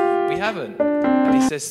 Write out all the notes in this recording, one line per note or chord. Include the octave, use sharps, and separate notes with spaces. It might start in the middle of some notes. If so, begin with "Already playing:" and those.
Already playing: F4 G4
D4
C4
C4